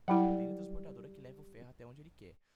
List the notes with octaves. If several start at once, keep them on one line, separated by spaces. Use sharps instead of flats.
F#3 G3 E4 F#5